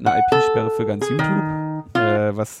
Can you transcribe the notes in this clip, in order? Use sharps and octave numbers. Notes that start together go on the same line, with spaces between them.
F#5
A4
G#4
D#3
F4